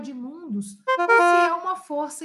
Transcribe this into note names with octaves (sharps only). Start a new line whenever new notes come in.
C5
F4
A#4
F4